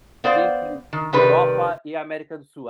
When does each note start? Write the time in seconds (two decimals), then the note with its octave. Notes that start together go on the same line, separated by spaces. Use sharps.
0.24 B3 C5 D5 F5
0.93 D#3
1.13 C3 D#3 G3 B4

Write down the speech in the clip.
sempre Europa e América do Sul.